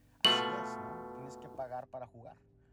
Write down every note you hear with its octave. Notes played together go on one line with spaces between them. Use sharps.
B2 A3 F4 F#7